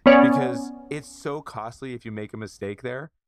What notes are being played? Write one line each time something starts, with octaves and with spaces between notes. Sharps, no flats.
B3 C#4 C#5 D5